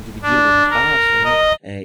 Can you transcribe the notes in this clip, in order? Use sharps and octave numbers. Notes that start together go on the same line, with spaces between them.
D4
A#4
D#5